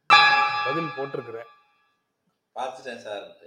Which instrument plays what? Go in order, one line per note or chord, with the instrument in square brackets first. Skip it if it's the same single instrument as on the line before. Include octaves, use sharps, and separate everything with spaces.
[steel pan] G#5 D6 E6